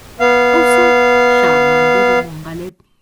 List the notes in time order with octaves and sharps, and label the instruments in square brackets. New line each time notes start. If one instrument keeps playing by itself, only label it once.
[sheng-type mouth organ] B3 F5